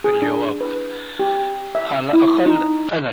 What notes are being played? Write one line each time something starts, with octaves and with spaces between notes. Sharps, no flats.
G#4
D4
B4
G4
E5
E4
D#4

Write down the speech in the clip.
في الجواب. على الأقل أنا